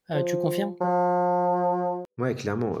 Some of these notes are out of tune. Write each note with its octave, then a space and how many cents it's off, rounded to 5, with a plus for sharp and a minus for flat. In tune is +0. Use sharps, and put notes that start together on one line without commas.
F3 +5
F3 +35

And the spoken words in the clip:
tu confirmes? Ouais, clairement.